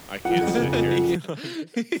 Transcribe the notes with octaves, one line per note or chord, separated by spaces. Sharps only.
F3 F#5
F2
C#3
F2
F3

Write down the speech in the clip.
I can't stay here.